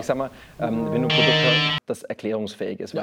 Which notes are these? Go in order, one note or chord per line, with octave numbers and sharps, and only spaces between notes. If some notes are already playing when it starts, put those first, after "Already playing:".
D#3
D3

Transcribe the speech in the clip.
ich sag mal, ähm, wenn du ein Produkt hast, das erklärungsfähig ist, ja.